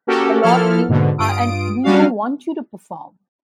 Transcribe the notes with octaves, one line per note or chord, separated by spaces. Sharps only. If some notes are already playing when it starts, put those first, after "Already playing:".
A#3 C#4 F#4 G4 A4 A#4
F3 A#3 E4 A4 F6
G#2 B2 D3
G2 F4 D#6 D7
F#3 G3 C#4 D4 F#4 F5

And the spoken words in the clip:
a lot in uh, and we don't want you to perform